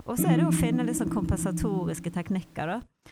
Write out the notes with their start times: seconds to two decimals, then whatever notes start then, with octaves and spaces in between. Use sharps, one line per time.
0.18 E3 F3 C#4 D#4 E4